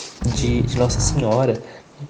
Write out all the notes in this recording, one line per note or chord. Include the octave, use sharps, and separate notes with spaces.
D2 A2
D2 C#3
A#2 C#3
E1 G#2
G1
G#2 D#3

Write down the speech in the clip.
de, de Nossa Senhora,